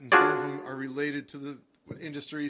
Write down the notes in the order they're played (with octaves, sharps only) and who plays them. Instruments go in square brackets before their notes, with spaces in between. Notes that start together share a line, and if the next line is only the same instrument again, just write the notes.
[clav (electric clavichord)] D4 F4 F#4 G#4 C#5 D5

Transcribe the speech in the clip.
And some of them are related to the industry.